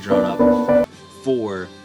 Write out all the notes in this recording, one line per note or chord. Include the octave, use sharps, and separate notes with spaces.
B3 D4 B4 D5
B3 D4 B4 D5
B3 B4 D5